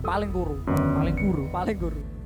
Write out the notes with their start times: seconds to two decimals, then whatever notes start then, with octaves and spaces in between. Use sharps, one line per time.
0.04 A4 D#6
0.67 F#2 D3 D#3 B3
1.17 C#7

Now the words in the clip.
Paling kuru paling kuru paling kuru